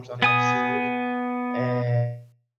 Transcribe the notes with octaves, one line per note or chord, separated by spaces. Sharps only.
B3 G#5 D#6